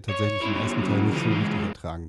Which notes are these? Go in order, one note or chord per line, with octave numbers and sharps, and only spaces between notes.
C#5
C4 E4
F#2 D3
F#2 C#3
E3 F3
C2 G#3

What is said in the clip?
tatsächlich im ersten Teil nicht so richtig ertragen